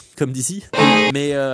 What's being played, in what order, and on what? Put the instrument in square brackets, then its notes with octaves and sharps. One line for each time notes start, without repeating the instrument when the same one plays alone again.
[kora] A3 C5 [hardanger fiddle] D#4 G#4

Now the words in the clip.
comme d'ici. Oui. Mais